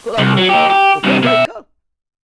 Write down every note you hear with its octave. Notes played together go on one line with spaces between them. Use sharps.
C2
F#3
D#4 G4
G4
G2 C3
B2 E5